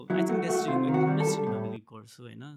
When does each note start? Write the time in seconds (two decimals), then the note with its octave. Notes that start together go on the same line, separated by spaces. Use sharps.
0.10 F#3 E4
0.29 A3 F#4
0.49 A3 F#4
0.68 C3 F4
0.88 D#3
0.94 F#4
1.07 G3
1.20 A4
1.27 G3
1.47 A2